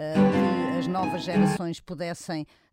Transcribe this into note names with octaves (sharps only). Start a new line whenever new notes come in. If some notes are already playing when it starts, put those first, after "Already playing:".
D3 G3 B3 G4 B4 C#5
C4 D4 F4 G4
D#4 G#5
D3 D#3 G3 G#4